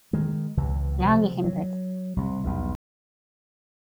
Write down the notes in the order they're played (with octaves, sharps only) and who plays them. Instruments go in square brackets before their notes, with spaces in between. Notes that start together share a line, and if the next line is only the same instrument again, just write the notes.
[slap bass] D#3 G#3
C#2 C3 E3
C3 F3
F#3
C2 C3
B1 E2 G2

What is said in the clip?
lag ich im Bett.